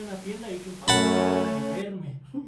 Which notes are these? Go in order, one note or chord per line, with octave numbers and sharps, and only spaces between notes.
F#2 A3 C#4 F#5 A5 B5